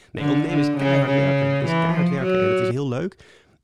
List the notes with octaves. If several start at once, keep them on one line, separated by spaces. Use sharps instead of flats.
D3
D3
C#3
C#3
E3
F3
F#3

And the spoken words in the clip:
Nee, ondernemen is keihard werken. Is keihard werken en het is heel leuk.